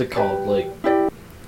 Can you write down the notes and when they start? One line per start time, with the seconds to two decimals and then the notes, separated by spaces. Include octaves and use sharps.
0.16 G4 B4 D5
0.84 E4 G4 D5